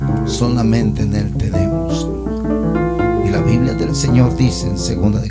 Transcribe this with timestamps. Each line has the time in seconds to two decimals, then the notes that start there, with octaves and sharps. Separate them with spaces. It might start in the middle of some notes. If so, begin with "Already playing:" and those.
Already playing: C#2
0.09 A2
0.28 G3
0.45 A2
0.64 G3
0.81 C#2
0.99 C#3
1.17 C#2
1.35 C#3
1.53 C#2 E4
1.71 E3
1.89 E3 D4
2.08 G3
2.26 A3
2.44 A3
2.50 D4
2.63 E3
2.75 F4
2.81 E3
2.99 A2 F4
3.16 G3
3.35 E3
3.53 A2
3.71 E3
3.89 C#3
4.08 E2
4.26 E2
4.43 F2
4.61 F2
4.79 F2
4.97 A3